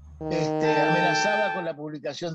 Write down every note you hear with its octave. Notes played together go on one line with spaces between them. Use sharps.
D#3
A4 G5 A5